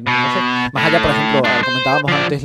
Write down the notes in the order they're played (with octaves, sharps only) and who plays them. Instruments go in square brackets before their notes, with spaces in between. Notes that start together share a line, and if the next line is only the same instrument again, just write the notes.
[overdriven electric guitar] B2
A2
G#3 D4
C5
F3 D5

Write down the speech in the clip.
no sé, más allá, por ejemplo, ah, comentábamos antes